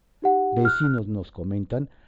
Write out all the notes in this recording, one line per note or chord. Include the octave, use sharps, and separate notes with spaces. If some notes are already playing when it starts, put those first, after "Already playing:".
D#4 G4 F#5
F6 F#6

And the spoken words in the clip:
Vecinos nos comentan,